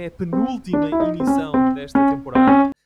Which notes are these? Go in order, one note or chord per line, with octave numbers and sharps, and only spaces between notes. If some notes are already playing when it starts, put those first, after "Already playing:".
C4
D4
E4
D#4
C4
C#4
C4
C#4
C4
C#4